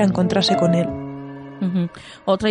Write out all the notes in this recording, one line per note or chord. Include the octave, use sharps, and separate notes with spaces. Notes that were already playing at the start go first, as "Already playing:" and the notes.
Already playing: A#2 F3
A3
F5
C#3 E5
C#3